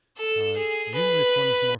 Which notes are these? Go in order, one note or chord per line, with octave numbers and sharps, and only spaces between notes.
A4
G#4
B4